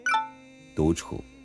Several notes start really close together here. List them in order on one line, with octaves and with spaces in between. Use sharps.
F#6 D7 E6 A5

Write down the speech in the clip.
独处、